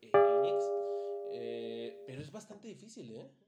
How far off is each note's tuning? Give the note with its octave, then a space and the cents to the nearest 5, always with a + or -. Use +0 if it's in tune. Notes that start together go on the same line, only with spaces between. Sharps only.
G#4 -45 D5 +0 F5 -30